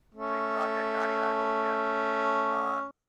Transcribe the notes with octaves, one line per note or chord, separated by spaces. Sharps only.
A3 C#4